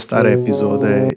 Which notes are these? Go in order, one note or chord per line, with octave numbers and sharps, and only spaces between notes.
B2
C#3
C3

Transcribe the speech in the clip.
stare epizode